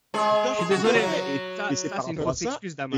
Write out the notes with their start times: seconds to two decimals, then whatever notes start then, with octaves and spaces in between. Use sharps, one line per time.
0.14 G#3 G#4
0.59 G#4
0.71 F#4
0.84 F4
0.95 F#3 F#4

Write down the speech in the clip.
tout à Je suis désolé, fait. mais Et- ça, et c'est ça, par c'est une ça- excuse d'Amas.